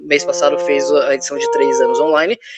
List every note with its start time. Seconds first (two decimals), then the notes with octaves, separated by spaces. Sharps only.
0.18 F3
1.34 A#4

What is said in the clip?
mês passado fez a edição de três anos online,